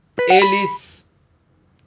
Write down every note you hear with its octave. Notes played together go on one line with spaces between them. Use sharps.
B4
F#5
B5